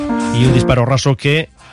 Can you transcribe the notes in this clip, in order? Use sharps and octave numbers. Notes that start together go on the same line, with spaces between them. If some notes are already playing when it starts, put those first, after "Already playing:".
Already playing: D4
A#3
F3